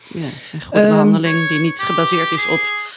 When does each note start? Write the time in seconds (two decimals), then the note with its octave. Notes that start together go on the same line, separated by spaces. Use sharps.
1.26 C#5
1.80 G4
2.38 G#4